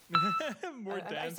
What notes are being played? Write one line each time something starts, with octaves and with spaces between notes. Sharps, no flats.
E6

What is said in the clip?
more I- I, dance.